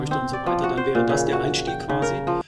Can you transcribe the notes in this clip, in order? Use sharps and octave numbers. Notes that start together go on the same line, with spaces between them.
C4
D5
F3
F#4
C5
A#2
C#3
F#4
G5
C#3
A#4
F3